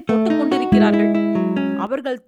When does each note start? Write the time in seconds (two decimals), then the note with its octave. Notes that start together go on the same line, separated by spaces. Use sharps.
0.09 A3
0.30 D#4
0.52 F#4
0.72 G#3 E4
0.94 E4
1.15 E4
1.35 F#3
1.56 C#4